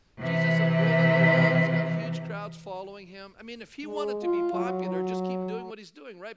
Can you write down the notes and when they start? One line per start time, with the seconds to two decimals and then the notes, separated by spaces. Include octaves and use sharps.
0.19 C3 E3
3.85 G#3
4.23 F4
4.53 F#3
4.84 F#3